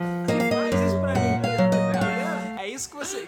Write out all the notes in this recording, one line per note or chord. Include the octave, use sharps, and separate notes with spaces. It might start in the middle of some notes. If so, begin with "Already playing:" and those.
Already playing: F3
A#3 D#5
F5
D#5
F#2
A#2 F#5
F5
F#3
D#5
F#5
A3 F5